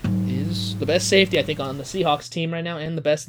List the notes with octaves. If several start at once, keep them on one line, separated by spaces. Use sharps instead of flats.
G#2 F#3